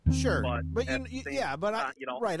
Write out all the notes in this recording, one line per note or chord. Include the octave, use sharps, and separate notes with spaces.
E2 D#3 A#3 C4